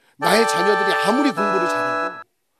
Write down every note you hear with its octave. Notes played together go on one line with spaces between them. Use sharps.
A4 D5 G5 A5
D4 B4 E5 G#5 E6